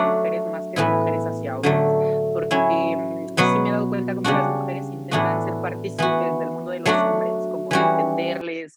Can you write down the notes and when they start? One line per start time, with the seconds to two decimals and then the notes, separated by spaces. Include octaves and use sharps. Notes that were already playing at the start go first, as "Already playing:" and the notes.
Already playing: F#3 A3 D4 F#4
0.76 A2 E3 B3 E4
1.63 D3 F#3 A3
2.51 F#3 C#4 E4
3.37 B2 F#3 B3 F#4
4.24 C#3 G3 D4 F#4
5.11 A2 E3 B3 D4 F#4
5.98 E3 B3 F#4
6.86 F#3 A3 D4 F#4
7.71 E3 G3 C#4 F#4